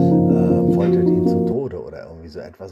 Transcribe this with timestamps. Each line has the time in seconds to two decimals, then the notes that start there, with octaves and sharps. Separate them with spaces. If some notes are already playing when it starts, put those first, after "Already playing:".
Already playing: C#3 F3 A#3
0.11 D#4
0.30 A#3
0.50 F3
0.68 F3
0.88 F#4
1.06 D#4
1.25 A#3